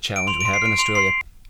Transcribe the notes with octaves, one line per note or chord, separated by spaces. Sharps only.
D7
C6 F7
C6 D7
C7
F6 D7
C6 F7
C6 C7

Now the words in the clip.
challenge we have in Australia.